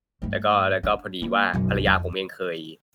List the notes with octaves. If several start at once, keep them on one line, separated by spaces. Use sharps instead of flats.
G2 A3
D4
A#3 D4
B1 F#2
F2 E3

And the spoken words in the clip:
แล้วก็แล้วก็พอดีว่าภรรยาผมเองเคย